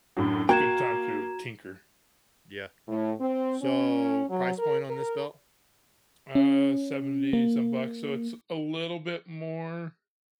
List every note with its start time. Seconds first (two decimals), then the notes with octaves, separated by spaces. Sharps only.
0.17 F#2 A2 F#3 D4
0.49 A#3 F#4 G5 A#5 G#6 E7
2.88 A2
3.20 C4
3.62 C#4
4.29 F#3
4.58 A#4
4.90 A#4
6.35 C#4
7.33 A#3